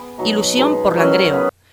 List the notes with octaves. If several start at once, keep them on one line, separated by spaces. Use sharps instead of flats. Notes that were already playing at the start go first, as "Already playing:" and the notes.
Already playing: B3 G#4
B2 F#3 D#4
B2 G#3 D#4
D#3 F#3 C#4
B3 G#4 B4